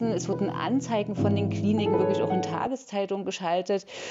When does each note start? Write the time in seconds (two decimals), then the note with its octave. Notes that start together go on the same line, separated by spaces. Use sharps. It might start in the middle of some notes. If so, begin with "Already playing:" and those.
Already playing: E1 E2 C#3 E3 F#4
0.32 B4
1.16 G#1 G#2 E3
1.78 G#4
1.86 A4
1.93 B4
2.01 C#5
2.30 F#5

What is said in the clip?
Es wurden Anzeigen von den Kliniken wirklich auch in Tageszeitungen geschaltet